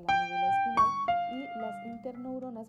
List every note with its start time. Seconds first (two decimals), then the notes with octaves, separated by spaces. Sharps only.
0.09 G5
0.77 C#6
1.08 F5